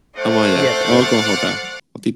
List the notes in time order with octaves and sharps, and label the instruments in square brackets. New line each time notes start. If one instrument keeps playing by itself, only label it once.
[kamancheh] A3 C5 [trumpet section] D5 F5 F#5